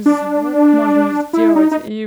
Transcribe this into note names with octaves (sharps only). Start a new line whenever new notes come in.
D4
E4
D#4
D#4